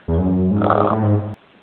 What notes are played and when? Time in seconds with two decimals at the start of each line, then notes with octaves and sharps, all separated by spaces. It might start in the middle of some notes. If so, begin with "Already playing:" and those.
0.08 E2
0.18 F#2
0.51 G#2
0.91 A2
1.03 G#2